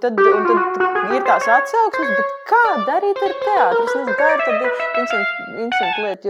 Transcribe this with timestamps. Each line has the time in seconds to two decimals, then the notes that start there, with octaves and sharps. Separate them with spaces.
0.18 G4
0.31 F#4
0.45 F4
0.57 F#4
0.80 F#4
0.95 G#4
1.10 G4
1.25 C5
1.41 C#5
1.93 C5
2.02 C#5
2.64 D5
3.16 C5
3.26 C#5
3.41 C5
3.57 B4
3.71 A#4
3.87 B4
4.07 C5
4.18 C#5
4.29 D5
4.39 E5
4.49 D#5
4.64 B4
4.79 E5
4.94 E5
5.10 F5
5.72 F#5
5.83 A5
5.93 G#5